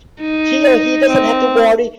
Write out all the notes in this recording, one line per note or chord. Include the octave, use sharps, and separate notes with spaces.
D#4
C4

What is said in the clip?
she or he doesn't have to worry.